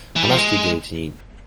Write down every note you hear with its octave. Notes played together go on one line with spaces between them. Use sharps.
E3
G3
F3
G#3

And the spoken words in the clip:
話聞いてるうちに、